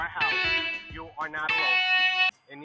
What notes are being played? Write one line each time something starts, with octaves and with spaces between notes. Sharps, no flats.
A4
F#4
E4
A4
F#4